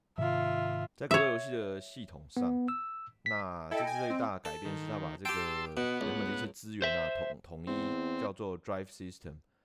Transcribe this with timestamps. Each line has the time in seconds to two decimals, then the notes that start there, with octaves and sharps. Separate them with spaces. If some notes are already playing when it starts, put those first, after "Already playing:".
0.18 G#2 C3 D#3 F4 E5
1.11 C#5 E5
2.37 B3
2.68 E6
3.26 B6
3.71 E4 A4 D#5 G5
3.87 G#5
4.10 C4
4.45 A4
4.65 D#3
5.25 G4 G5 A5 C6 E6
5.77 B2 B3 F#5
6.01 C#2
6.82 C5 E5
7.67 E2 C4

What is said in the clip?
在格斗游戏的系统上，那这次最大的改变是他把这个原本的一些资源啊统统一叫做 Drive System。